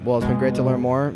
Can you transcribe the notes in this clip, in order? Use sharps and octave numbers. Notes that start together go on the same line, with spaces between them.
B2 G#3